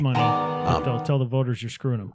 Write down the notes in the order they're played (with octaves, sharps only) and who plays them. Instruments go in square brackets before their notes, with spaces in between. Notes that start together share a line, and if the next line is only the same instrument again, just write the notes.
[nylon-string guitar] D#3 [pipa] G#3 D5 [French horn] B3 [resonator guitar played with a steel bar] F#5 A#5